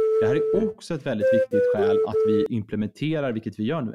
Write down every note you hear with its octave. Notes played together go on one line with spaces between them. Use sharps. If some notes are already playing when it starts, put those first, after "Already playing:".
Already playing: A4
C5
B4
G4
A4
A4